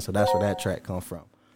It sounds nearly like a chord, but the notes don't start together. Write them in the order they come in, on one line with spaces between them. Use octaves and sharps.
C5 F#5 A#5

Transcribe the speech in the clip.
So that's where that track come from.